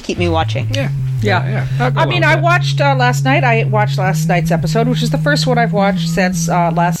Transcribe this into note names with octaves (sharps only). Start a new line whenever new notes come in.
G#2
F#2
A2
C3
A2
C#3
C3
A2
C3
C3
C#3
C#3
C3
C#3
D#3
E3
D#3
E3
C#3
D#3
E3
F#3
E3
F#3
E3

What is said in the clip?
keep me watching. Yeah, Yeah. yeah. I mean, I watched uh, last night. I watched last night's episode, which is the first one I've watched since uh, last